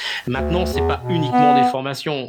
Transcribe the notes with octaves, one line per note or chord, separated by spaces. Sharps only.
D2
E2
B2
B3